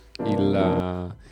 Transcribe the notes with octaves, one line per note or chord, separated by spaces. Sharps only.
C3 F3 A#3 D4
C3 F3 A#3 D4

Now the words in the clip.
il, uh,